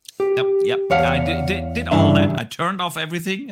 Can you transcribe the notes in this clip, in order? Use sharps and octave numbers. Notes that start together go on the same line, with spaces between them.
G4
E2 C#5 F5 F#5
G2 C#3 E3 D4 E5